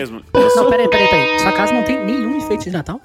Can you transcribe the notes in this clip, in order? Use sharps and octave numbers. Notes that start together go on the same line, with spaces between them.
B4
D#4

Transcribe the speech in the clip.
mesmo. Eu sou- Não, peraí, peraí, peraí. Sua casa não tem nenhum enfeite de Natal?